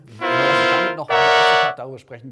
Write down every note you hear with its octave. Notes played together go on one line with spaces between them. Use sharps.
B3 E4 F4 A#4 C5
A#4 C#5 D5 E5 F#5